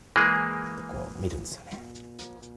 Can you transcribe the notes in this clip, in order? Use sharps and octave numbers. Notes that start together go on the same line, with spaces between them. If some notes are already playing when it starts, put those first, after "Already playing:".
E3 G#3 A#3 G#4